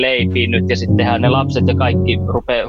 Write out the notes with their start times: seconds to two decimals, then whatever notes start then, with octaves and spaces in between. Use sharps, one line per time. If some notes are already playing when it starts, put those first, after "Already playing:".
0.19 F#2
0.54 F#3
0.88 G#1
1.23 C#3
1.58 F#2
1.92 F#3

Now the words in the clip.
leipiin nyt ja sittenhän ne lapset ja kaikki rupeaa